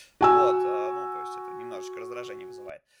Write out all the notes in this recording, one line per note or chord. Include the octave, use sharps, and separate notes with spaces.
F#4 G#5 E6